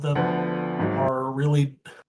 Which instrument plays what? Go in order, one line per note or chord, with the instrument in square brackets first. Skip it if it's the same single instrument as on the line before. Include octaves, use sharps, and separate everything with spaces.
[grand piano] D2 D3 F3 B3 F#5
G#1 G#2 D#3 F#3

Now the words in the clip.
them are really